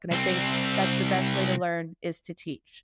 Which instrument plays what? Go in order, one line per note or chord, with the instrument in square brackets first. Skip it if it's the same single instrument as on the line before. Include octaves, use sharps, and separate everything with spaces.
[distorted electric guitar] C2 C4